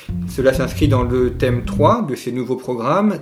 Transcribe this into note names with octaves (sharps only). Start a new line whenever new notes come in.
F2
B1
B2
E3
F#2
A2
D2
E1
A#2
F3
G3
A2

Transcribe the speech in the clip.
Cela s'inscrit dans le thème 3 de ces nouveaux programmes.